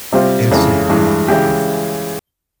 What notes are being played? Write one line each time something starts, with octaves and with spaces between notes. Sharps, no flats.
C3 G3 C4 F4
F2 C#3 E3 G#3
G2 E3 G#3
C#3 E3 G#3 E4 G4